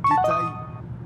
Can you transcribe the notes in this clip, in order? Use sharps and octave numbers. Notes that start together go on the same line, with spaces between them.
C#6
A5
F#5
D#5
D#6